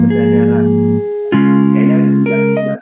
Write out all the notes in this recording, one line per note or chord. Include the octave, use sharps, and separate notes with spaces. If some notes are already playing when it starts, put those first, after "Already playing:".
Already playing: G#2 F3 A#3
G#4
C#3 G#3 C#4 F4
A#4
D#5